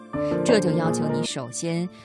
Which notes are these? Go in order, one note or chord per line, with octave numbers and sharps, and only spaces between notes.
D3 D5
F3 A#3
D3 C5
F3 A#3
A#2 G#4
G#3
A#4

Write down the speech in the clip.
这就要求你首先